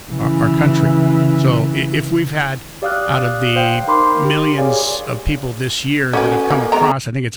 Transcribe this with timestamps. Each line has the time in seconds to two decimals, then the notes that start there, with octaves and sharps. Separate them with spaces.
0.11 C#3 E3
2.82 G4 D5 F5 D#6 F6 F#6
3.56 C5 F5 G5
3.87 D#4 A#4 B5 C6 D6
4.25 G4
4.57 G4 G#4 C#5 D5 F5 G#5
6.13 C#4 F#4 A4 B4 G#5
6.50 A#3
6.72 G#3 B3 C4 G#4 A#5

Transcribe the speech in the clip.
our, our country. So if we've had out of the millions of people this year that have come across, I think it's